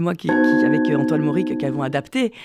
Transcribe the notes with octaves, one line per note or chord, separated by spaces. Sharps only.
B3 D#4 F#4 C5 A5 G#6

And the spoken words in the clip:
moi qui, avec euh, Antoine Mauric, qui avons adapté.